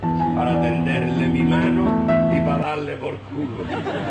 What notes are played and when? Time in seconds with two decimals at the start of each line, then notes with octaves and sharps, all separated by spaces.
0.03 E2 A5
0.20 G#5
0.26 E2
0.37 F#5
0.49 E2
0.54 D5
0.71 E2
0.94 B2
1.17 E2
1.40 E2
1.62 E2
1.85 A3
2.08 E2 E5
2.31 E2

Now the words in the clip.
Para tenderle mi mano y para darle por culo.